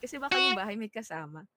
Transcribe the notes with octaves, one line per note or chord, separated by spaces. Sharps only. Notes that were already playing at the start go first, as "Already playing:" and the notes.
F#4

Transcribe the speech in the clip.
Kasi baka yung bahay may kasama.